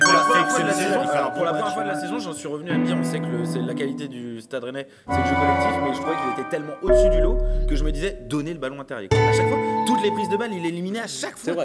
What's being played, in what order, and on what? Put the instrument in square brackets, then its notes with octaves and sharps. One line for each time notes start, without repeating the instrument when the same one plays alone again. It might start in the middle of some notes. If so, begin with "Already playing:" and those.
[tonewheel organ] D4 F#5 [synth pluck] C#6 G6
[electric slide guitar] D3 E3 B3
[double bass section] F2 D#3 C#4 [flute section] D5 F#5 B5
[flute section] D#4 G5 D6
[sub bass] D1 [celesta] F#4 D#5
[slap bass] A2 D4 [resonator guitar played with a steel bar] B3 A4 [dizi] A5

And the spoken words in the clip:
Pour la première fois de la saison, il fait un alors, pour la bon première match. fois de la saison, j'en suis revenu à me dire, on sait que le- c'est la qualité du Stade Rennais, c'est le jeu collectif, mais je trouvais qu'il était tellement au-dessus du lot que je me disais, donnez le ballon à Terrier. Quoi. À chaque fois, toutes les prises de balles, il éliminait à chaque fois.